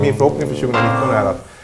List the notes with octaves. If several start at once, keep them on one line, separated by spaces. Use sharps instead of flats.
D2
A2 C#3 A#3 C4 D4 C5 F5 D6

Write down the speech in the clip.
min förhoppning för 2019 är att